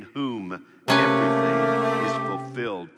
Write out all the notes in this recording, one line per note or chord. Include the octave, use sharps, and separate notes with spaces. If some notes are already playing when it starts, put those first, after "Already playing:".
C3 A3 A#3 C#4 G4 B4